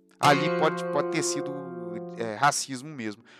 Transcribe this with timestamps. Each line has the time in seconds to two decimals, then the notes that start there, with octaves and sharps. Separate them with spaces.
0.23 F3 F#4